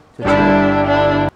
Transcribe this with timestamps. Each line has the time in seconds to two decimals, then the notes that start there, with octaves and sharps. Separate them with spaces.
0.24 G1 G2 D3 G3 D4 E4
0.87 D4